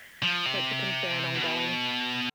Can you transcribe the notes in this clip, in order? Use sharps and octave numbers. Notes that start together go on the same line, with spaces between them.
F3
C3
B2